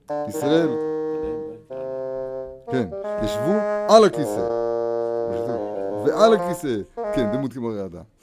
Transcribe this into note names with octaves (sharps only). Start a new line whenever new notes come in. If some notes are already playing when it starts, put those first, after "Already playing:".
D3
D#3
D3
D#3
C3
A#3
G3
G#3
A#2
G#2
A#2
A#2
A#2
G#2
G2
G#2
D#3
F3
F3
A#3
G#3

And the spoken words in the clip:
ישראל, עליהם. כן, ישבו על הכיסא. כמו שכתוב. ועל הכיסא, כן, דמות כמראה אדם.